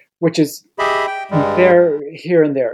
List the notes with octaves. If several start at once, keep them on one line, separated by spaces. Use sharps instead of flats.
G4 G#4 D#5 E5 B5
G5
G2 G3 G#3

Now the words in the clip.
which is there here and there.